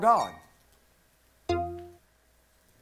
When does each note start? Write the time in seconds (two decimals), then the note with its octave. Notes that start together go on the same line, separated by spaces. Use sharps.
0.17 A#6 C#7 D7
1.49 F2 F4 F5 D#6